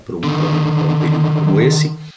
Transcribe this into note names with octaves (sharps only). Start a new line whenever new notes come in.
D3 D#3